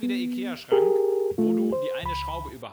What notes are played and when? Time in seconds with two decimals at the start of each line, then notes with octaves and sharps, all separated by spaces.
0.03 B3
0.72 G4 G#4 A#4
1.38 A3 F4
1.72 C5
2.03 C#2 B5